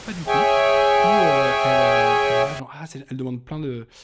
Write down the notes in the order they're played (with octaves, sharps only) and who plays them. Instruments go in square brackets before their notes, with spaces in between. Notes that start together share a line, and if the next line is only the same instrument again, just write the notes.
[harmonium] G#4 C#5 E5 G5 G#5